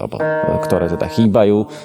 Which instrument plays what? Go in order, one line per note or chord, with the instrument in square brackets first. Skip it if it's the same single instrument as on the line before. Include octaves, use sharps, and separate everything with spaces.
[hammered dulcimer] D#3